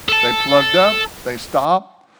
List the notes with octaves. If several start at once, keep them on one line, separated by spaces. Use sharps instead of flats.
A4 A5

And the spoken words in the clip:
They plugged up, they stopped,